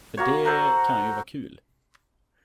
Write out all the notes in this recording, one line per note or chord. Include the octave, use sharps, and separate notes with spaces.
A#3 F#4 C#5
A4 C5 F#5 A#5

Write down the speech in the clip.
För det kan ju vara kul.